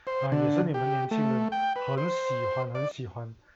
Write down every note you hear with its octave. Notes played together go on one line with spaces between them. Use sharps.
C5
D3
G4
A3
G5
B4
C5
D5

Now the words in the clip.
啊，也是你们年轻人很喜欢很喜欢